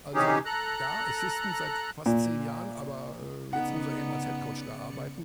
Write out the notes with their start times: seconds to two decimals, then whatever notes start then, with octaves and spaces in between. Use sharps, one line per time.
0.14 C3 E3 C#4 D#4 G4 G#4
0.45 A4 A#5 F#6
2.06 A#2
3.53 C#3 B3 D#4 D5 F#5 C#7